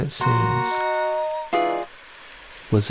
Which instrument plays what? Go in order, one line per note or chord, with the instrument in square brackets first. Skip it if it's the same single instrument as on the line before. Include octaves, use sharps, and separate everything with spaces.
[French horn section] F#3 G3 A#3 [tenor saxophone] F#4 [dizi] A#5 [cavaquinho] C6
[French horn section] D#5
[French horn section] C#3 G#3 D#4 [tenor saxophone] E3 [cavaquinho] F4 G#4 D5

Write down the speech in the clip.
it seems. Was